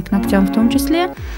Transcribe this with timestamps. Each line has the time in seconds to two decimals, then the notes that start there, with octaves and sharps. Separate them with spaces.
0.12 A#2 A#3
0.25 C#4
0.31 C#3
0.38 C#4
0.51 A#2
0.71 C#3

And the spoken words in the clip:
к ногтям в том числе.